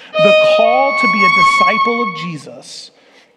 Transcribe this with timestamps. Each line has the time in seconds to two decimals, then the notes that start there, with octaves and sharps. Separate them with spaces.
0.15 D#5
0.69 C#6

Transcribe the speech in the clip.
The call to be a disciple of Jesus